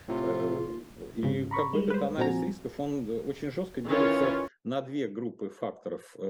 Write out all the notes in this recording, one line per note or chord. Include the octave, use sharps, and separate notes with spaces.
A2 C3 F4
G#2 C#3
A#5 B5 C#6
G3 G#3
B4 C5
A#2 F3 C4 F#4 G#5 A#5
D#3 E3 C#4 F4 C#5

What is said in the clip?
И как бы этот анализ рисков, он очень жестко делится на две группы факторов.